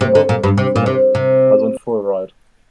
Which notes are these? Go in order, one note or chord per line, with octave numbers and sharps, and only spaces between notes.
C3
D3
A#2
G2
C3
A#2
C3
C3